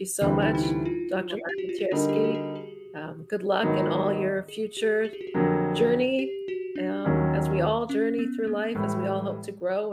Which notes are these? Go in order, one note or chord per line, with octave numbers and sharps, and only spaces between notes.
D2 C3 E3 G3 C4 D4
D#4
D#4
E4
F4
G4
F#4
F4
F#4
D3 G3 A#3 D#4 G4
G4
G#4
F#4
G4
G#4
G#2 D#3 F#3 B3 D#4
G#4
G4
G#4
G4
F#4
G4
F2 D3 F#3 A#3
G4
F#4
D4
D#2 D#3 F#3 A#3 C#4
C#4
B3
A#3
A2 E3 G3 G#3